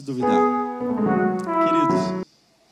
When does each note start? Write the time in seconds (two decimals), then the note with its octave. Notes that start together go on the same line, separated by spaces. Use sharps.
0.23 B3 G#4
0.80 B3
0.89 A3
0.98 G#3
1.06 F#3 F#4
1.47 E4
1.89 F#3